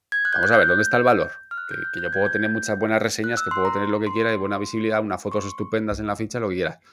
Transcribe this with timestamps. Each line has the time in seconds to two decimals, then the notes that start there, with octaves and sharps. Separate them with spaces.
0.12 G#6
0.25 F#6
0.33 G6
0.43 F#6
0.53 G6
0.64 G6
1.51 F6
1.58 F#6
1.71 G6
1.85 F#6
1.98 G6
2.13 G#6
2.26 G6
3.24 F#6
3.37 E6
3.51 C6
3.65 A#5
4.07 C6
5.27 C6
5.32 C#6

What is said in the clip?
vamos a ver, ¿dónde está el valor? Que, que yo puedo tener muchas buenas reseñas, que puedo tener lo que quiera y buena visibilidad, unas fotos estupendas en la ficha, lo que quieras.